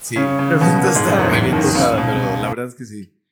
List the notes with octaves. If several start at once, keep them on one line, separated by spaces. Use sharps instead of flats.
C#3 C#4
C#3 C#4
B2 B3
B3
A#2 A#3
G#2 G#3
F#2 F#3
E2 E3
D#2 D#3
C#2 C#3
B2